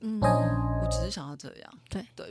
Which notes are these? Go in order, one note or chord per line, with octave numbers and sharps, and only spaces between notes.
A#1 C#4 D4 C5 D#5 G#5